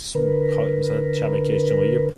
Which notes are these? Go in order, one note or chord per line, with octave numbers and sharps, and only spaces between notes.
D3 A#4 B4